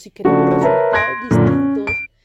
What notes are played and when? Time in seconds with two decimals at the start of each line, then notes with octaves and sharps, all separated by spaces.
0.25 C#3 F3 A3 D4 F#4
0.62 A#4 B4 C#5 E5 A5 A#5
0.93 C6 F#6 G#6 A#6 D7
1.31 F#2 A#2 D3
1.47 C#4
1.87 D7